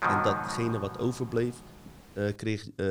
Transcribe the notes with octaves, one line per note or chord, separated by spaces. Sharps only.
G#2 B2 D#3 F3 F#3